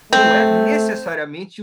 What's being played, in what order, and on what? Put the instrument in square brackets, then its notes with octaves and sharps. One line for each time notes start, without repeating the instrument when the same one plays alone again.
[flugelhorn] A3 [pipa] C4